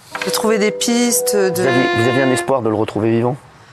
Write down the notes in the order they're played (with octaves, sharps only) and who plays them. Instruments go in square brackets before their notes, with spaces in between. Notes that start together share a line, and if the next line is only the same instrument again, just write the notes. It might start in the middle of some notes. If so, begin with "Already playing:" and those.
[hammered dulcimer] G2 E3 D#4
E3 B4 F#5
[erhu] F4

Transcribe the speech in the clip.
de trouver des pistes. De... Vous, aviez, un espoir de le retrouver vivant